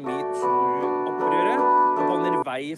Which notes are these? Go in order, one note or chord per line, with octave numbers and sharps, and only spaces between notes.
A3 F#4 D5
B3 F#4 D5
D4 F#4 D5
F#3 A3 D4 B4
B3 D4 B4 D5
A3 D4 B4 D5